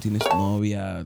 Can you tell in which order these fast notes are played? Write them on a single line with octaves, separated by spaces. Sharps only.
A#4 C#5 A5